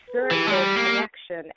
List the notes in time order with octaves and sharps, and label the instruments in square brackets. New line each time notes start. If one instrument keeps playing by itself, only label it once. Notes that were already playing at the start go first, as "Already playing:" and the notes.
[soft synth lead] B4
A#4
G#4
[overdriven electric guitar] E3 [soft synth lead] G4
[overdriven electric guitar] G#3
G3
A#3